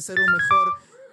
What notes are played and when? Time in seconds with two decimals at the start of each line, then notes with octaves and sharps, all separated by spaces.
0.17 A6
0.28 F6
0.39 G#6
0.51 D6